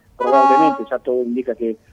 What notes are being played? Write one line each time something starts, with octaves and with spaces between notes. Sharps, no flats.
B4
G#4
C#4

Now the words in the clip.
probablemente, ya todo indica que